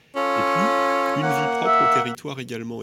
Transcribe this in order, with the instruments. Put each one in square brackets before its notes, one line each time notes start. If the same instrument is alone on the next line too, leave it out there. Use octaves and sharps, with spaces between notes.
[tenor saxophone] C#4 [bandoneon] F4 A4
[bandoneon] A#3 F#5
[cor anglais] E5